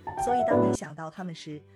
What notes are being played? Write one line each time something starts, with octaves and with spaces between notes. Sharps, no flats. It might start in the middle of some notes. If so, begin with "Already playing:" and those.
A5
G5
F#5
E5
A2 F#3 B3 D4 B4 D5